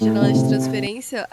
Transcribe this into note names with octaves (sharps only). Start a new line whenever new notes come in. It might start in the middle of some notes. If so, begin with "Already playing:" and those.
Already playing: A2
C3
C3
C3